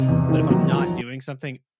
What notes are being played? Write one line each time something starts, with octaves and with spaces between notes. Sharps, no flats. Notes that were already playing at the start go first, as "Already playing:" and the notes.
Already playing: C3 D#4
E2
D#3
F#3
F3